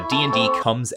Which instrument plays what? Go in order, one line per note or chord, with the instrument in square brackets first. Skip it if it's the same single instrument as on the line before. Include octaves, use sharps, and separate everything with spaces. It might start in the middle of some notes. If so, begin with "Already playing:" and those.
Already playing: [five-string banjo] E4 [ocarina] C#6
[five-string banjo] A4
C4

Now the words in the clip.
D and D comes